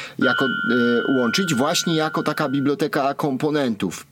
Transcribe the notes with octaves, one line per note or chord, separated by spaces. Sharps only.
F6 F#6 F#7 G7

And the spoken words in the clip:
jako, e, łączyć, właśnie jako taka biblioteka komponentów.